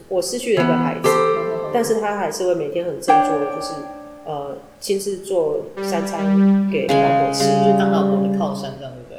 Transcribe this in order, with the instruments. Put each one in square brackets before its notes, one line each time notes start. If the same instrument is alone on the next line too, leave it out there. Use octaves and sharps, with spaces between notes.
[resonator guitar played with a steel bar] E3 B3
G4 A4 C5
[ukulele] D4 C5 C#5 G5
[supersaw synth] G3
G3
[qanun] C#3 G#3 G#5
[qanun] C#3 [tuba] G3